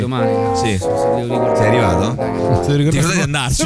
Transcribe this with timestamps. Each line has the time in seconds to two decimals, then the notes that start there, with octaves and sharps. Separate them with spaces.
0.18 A#3 C4
0.82 C#3 E3 B3 C#4
1.31 G2 C3 D#3 F#3 A#3 D#4
2.18 F2 C3 F3